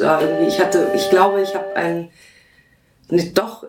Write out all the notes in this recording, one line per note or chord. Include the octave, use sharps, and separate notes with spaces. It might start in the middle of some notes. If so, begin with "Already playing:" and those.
G4 D5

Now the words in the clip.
da irgendwie, ich hatte, ich glaube, ich habe ein, nicht doch,